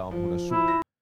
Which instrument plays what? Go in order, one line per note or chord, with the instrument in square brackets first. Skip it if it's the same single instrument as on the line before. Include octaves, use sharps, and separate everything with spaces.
[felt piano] F3
[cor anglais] E4
[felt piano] A#6